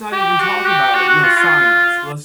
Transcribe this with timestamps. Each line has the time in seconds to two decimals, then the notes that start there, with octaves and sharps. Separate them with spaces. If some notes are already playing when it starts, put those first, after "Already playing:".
0.12 G4
0.40 F#4
0.68 G4
0.95 F#4
1.09 F#4
1.23 F4
1.36 F4